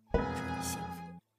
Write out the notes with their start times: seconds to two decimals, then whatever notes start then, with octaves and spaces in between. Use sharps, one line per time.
0.14 E1 F2 C4 G#4 B4 G#5